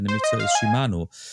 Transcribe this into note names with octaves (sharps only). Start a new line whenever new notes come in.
C5
D#5
F5
G#5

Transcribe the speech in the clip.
nämlich zu Shimano,